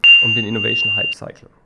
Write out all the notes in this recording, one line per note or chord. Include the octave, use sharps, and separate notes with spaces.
F7